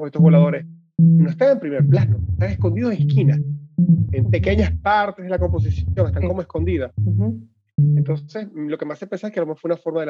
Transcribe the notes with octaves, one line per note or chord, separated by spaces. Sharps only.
E3
E3
D3
C3
A2
G#2
F2
F2
G#2
F2
G#2
D3
C3
D3
F3
E3
G#2
F2
A2
G#2
F2
E2
E2
F2
G#2
F2
E2
F2
G#2
F2
F2
G#2
D3